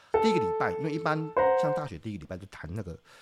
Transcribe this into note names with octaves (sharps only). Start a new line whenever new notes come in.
A4
C5 F#5 A#5